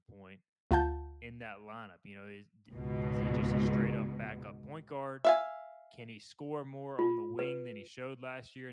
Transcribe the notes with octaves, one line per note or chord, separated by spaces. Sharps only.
D2 F4 F#5 A5 G6
C#2 G#2 B2
E5 F5 G#5
F4
B4